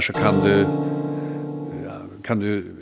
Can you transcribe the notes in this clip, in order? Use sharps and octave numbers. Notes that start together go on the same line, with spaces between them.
F#2 B2 D3 F3 C#4 E4